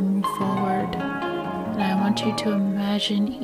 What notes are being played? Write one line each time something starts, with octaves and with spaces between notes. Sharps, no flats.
C6
B2
F#5
F2
C#4
F4
F#2
A2
G#5
A#2
D5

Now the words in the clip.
move forward. And I want you to imagine